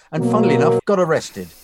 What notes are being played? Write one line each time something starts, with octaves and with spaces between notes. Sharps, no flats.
B2 F#3 A#3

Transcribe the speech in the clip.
And funnily enough, got arrested,